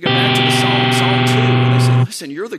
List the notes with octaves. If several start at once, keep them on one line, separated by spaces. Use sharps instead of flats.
B2 G4